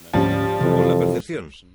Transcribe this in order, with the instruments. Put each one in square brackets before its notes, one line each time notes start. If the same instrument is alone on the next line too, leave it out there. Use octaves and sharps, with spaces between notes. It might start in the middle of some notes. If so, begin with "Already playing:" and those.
[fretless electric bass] D2 G#2 C#4 [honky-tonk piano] F3 G3
[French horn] F2 [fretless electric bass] C3 E3